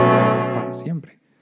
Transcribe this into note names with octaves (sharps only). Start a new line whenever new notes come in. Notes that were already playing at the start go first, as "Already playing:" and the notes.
Already playing: B2 F#3 A3 C#4